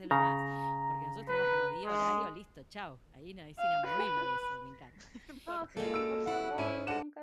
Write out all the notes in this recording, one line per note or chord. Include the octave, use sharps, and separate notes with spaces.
C#3 A#5
B4
G#3
F5
B4
F#2 A#2 G#3 A#3 A4
E6 D7
C#3 F#3 G3 E4 F#5
G#2 C#4 E4 D#7
G#3 F4 A4 D5 F#5 E7